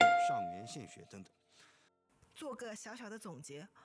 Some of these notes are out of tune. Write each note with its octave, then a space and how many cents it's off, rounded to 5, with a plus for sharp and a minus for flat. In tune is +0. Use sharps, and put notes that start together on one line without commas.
F5 +5